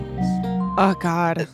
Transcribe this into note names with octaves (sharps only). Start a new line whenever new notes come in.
F#3
C6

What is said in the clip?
Oh, God.